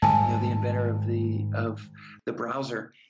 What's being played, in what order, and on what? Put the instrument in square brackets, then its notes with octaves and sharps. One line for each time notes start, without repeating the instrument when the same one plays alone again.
[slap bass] G#2 D#3 G3 [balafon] G#5 A5